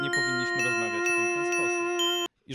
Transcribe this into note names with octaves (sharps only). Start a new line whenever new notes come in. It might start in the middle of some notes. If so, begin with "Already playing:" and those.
Already playing: F4 F6
A#6
E7
E7
E7
G7